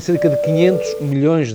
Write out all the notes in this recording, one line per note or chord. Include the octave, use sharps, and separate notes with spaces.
D5
B4
A4